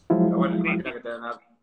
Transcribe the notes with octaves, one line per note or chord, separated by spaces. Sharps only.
F3 F#3 G#3 E4 F4